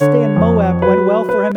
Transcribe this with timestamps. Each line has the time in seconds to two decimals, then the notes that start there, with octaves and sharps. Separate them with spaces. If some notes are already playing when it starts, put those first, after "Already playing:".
Already playing: D3 C#5
0.36 F2
0.82 F#3 B4
1.29 B4